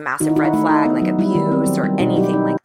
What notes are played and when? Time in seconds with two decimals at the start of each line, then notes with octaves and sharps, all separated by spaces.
0.20 D#3 D#4 F#4
0.29 E4
0.36 D#4 F#4
0.45 E4
0.54 A3 D#4
0.70 D#4
0.85 B3
1.02 F#3
1.19 G3 E4
1.35 D#3
1.52 C4
1.67 F#3
1.84 G3
2.00 B2 D#4 F#4
2.16 F#3 E4 G4
2.33 D#4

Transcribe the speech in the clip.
massive red flag, like abuse or anything like